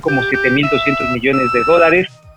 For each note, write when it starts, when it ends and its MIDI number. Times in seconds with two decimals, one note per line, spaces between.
0.08 0.31 67
0.34 0.57 67
0.63 1.15 76
1.33 1.91 88